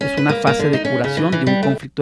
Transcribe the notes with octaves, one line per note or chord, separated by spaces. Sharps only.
C#4
B4
A#3
A#3
D3
D#4
C#4
C#3
E3
E3
G3
A3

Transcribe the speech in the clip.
es una fase de curación de un conflicto